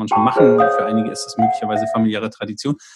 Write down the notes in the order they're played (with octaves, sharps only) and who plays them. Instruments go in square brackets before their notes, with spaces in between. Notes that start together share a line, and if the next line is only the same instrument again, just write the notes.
[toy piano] F#4 G5 A5 C#6
F4 G#4 B4 C5 D#5
C#5 F5 D#6
F5 F#5
E5